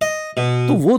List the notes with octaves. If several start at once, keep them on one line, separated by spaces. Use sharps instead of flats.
D#5
B2